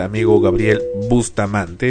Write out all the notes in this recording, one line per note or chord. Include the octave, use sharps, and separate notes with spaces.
F4
B4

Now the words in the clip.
amigo Gabriel Bustamante.